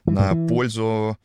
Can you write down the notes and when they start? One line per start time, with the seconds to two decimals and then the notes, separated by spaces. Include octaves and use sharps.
0.07 E3
0.19 G2
0.31 E3